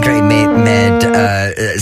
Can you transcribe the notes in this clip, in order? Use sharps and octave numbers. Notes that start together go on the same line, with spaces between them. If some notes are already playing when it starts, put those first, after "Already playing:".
Already playing: D4
A#3